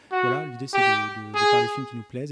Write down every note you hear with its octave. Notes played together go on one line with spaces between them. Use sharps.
F#4
G4
G#4